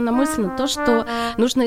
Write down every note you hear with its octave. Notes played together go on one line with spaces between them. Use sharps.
D#4
C4
D4
A#3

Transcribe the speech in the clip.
на мысль на то, что нужно